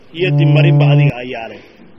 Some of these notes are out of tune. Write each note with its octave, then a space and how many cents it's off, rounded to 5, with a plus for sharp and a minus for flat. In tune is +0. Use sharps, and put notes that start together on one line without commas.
D3 -30